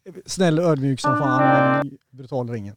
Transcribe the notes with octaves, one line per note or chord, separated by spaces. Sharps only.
D4
A#2 C4 D#4 D5